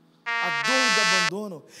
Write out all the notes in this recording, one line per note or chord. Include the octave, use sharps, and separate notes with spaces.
A#3
A3